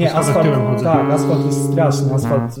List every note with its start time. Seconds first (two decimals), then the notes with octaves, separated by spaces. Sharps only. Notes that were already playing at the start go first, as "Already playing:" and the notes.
0.17 G#3 E4 E6
0.94 C#3 D4 G4 A4
2.22 A#2